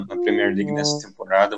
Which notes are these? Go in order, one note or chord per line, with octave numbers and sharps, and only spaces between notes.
F4
D3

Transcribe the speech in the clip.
na Premier League nessa temporada,